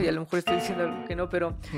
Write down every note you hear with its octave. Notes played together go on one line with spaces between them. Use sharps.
A#3 B3 F#4 A4 F5 D#6 F7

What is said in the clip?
Y a lo mejor estoy diciendo algo que no, pero